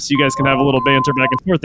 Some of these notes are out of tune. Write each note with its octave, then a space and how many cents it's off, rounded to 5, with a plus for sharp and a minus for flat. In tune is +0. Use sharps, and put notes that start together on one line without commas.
C6 +20
C6 -35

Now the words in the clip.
so you guys can have a little banter back and forth.